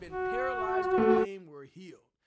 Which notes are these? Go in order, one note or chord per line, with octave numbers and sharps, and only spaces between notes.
F#4
A3